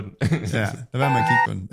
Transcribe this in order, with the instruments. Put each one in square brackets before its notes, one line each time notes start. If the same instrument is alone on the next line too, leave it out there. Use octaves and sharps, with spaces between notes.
[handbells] B4 G5 A5
[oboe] A#5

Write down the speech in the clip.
den. Ja, lad være med at kigge på den.